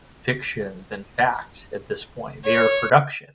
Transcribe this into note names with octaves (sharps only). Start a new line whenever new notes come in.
C#5